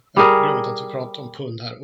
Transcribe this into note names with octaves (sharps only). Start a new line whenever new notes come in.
G3 G#4 A#4